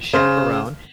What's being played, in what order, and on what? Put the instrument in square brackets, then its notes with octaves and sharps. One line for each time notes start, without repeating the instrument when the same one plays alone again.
[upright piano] C#3 C5